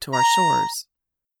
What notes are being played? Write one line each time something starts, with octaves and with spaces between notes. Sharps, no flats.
A#5